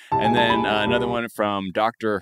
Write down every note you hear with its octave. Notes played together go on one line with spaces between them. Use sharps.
C2 A5
G#5
G#3
A5
C2 B5
G#3
C2